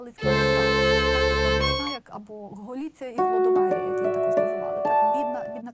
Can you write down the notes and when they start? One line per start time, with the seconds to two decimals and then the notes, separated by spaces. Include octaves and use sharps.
0.22 C#2 A4 C5
1.62 C#6
3.18 F#4
3.55 F#4
3.71 D5
4.04 E5
4.37 D5
4.85 A5